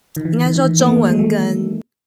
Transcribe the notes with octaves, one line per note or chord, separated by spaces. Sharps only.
D#3
E3
D#3
E3
A#3
A3
G#3
A3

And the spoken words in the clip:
应该说中文跟